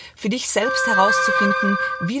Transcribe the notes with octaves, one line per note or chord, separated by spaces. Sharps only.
C5 D6 G6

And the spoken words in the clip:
für dich selbst herauszufinden, wie